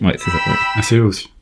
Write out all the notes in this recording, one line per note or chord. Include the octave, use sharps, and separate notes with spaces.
G5 B5 E6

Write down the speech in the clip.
Ouais, c'est ça. Ah c'est eux aussi.